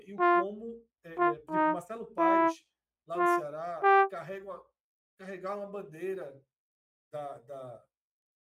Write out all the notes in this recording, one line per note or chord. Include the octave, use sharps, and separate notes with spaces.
F4
F4
D#4
E4
F4
G4